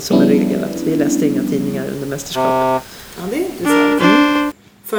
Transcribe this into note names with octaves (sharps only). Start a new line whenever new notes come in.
F3 G3 B3 C#4 D4 E4
C3
D4 A#4
D4 C5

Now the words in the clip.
som en regel att vi läste inga tidningar under mästerskap. Ja, det är intressant. För